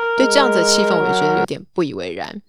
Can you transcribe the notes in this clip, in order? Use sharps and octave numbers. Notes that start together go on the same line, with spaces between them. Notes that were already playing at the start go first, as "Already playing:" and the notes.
Already playing: A#4
G#3
F#3